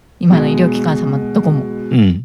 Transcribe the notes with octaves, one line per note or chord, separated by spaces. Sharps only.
B2 G#3